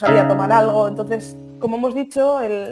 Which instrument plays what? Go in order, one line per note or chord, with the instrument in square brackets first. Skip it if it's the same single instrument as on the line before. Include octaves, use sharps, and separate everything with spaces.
[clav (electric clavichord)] C#3 D#4 E5 F5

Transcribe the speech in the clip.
salir a tomar algo, entonces como hemos dicho,